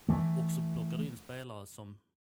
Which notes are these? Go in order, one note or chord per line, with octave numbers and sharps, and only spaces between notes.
E3 A3